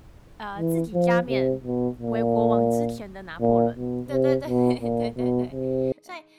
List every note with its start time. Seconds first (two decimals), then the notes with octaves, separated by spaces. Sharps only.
0.58 E3
0.94 F3
1.29 C3
1.64 B2
1.99 A#2
3.41 A#2
3.76 B2
4.10 C3
4.46 B2
4.82 A#2
5.17 B2
5.52 C3